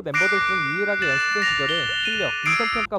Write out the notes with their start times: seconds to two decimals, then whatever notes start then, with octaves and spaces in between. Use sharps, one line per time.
0.14 D6 F#6 A#6 C7 D7
1.02 A6 E7 F#7
1.42 A#6 F7
1.69 G7
2.05 D#7
2.46 D#6 E6 G#6 C7 D7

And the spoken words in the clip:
멤버들 중 유일하게 연습생 시절에 실력, 인성평가